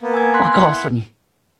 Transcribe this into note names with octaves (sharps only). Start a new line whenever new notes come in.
A#3 B3
G#5 E6 G#6
C6 F#6 B6
E4 F#5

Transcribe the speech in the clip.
我告诉你，